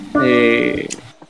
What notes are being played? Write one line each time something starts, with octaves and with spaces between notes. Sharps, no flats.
D4